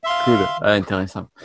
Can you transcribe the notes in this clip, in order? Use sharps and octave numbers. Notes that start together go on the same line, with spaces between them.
E5 F5 C6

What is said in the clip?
cool. Ah, intéressant.